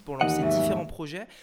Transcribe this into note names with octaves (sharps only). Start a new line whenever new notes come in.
D#2 E3 D#5 F#5
E2 G#2 F#3 E5